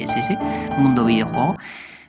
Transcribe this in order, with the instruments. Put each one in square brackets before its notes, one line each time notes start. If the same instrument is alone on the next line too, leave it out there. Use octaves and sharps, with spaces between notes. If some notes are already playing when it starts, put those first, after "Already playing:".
Already playing: [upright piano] A2 A3 D4
[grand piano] G5
[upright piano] E2 D3 A3 D4
[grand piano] G5
[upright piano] A1 A2 E3 G3
[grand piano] G5